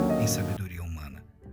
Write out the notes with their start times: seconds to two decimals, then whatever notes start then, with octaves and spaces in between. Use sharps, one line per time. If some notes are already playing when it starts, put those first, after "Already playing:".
Already playing: D#2 D3 F#3 A#3 C#4
0.10 D#5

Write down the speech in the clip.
em sabedoria humana,